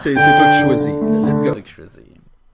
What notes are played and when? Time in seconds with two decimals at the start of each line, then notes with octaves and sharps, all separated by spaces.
0.16 D3 G5
0.37 D4
0.59 D3
0.80 D3
1.01 A3
1.23 D3